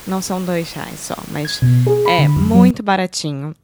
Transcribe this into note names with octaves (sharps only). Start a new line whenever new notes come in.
G#6
B2
G#4
B5
D3
F#2
F#3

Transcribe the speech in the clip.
Não são dois reais só, mas é muito baratinho.